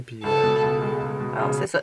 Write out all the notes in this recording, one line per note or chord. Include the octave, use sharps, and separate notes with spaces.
C#2 A4
B2
C#2
G#3
C#2
B2
C#3